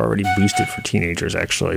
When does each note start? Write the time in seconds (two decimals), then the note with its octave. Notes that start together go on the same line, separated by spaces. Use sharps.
0.24 F#5
0.53 F#5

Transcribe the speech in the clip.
already boosted for teenagers, actually.